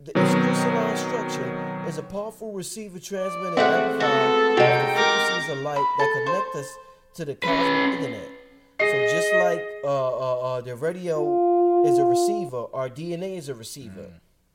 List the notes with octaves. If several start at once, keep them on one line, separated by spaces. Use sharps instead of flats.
B2 D#3 F#3 B3 C4
D5
G#3 A3 C4 F#4 E5 F#5
B3 F#4 A4
C3 G#3 D#4 F#4 G5
A#4 D6
B5
A4
C5
C#4 B4
G#4 D#5 C7
F4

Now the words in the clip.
its crystalline structure, is a powerful receiver, transmitter, and amplifier of the frequencies of light that connect us to the cosmic internet. So, just like uh, uh, uh, the radio is a receiver, our DNA is a receiver.